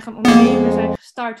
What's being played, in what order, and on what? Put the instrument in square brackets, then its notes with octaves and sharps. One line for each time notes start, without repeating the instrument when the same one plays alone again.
[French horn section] F2 G#3 [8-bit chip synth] A#3 B3